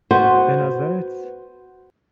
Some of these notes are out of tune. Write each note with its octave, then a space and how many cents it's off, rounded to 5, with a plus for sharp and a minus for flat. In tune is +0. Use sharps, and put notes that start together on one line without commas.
B3 +0 F#4 +0 C5 +0